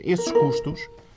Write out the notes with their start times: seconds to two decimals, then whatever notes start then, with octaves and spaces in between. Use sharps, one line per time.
0.18 A#4
0.26 E4
0.35 A#4